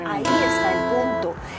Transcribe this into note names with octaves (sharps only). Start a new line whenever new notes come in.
F2 E4